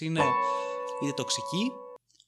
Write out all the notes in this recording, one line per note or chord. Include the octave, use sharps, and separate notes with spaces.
B4 C#5 A5 C#6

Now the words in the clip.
είναι είτε τοξικοί,